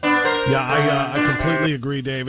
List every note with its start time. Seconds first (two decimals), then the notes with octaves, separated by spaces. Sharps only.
0.03 B3 D4
0.25 A#4 C5
0.69 C#3 A3
1.15 A#2 D4
1.39 C3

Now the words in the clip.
Yeah, I uh, I completely agree, Dave.